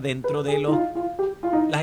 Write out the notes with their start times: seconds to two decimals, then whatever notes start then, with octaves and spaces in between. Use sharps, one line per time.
0.24 B4
0.48 G#4
0.68 D#4
0.72 F4
0.95 F4
1.19 G4
1.43 F4
1.53 D#4